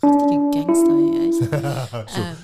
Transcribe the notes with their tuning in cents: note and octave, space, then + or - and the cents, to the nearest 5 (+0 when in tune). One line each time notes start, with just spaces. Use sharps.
D4 -35
E4 +25